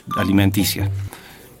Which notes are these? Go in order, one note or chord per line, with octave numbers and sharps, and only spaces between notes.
D6
A3 C6
G2
E3
G2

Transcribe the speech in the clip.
alimenticia.